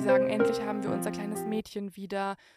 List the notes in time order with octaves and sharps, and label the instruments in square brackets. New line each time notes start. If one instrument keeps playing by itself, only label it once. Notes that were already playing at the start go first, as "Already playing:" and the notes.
Already playing: [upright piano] C3 G#3
[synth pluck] C5
[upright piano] C4 [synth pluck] A#4
[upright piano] F3
G4